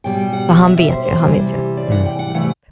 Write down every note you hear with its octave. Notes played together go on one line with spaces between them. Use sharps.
B2 G3 G5
F#5
E5
E5
C5
C5
C3 E3 G3
D5
F#5
G5
F#5
C3 E3 A3 F#5